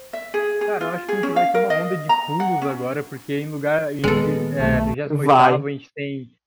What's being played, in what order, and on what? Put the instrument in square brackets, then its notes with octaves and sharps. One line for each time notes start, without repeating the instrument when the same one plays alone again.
[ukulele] E5
G#4
G#4
F4
G#4
C#4
F5
A#4
D#5
A#5
F#5
C#4
[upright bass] A#2 D#3 [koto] G#3 A4 [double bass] B3
[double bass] B1 A3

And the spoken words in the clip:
Cara, eu acho que a gente vai ter uma onda de pulos agora, porque em lugar. Entre é, 38 a gente tem